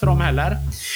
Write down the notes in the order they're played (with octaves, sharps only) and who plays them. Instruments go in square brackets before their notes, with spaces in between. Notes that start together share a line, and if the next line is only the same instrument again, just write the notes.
[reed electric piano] C#2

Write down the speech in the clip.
för dem heller.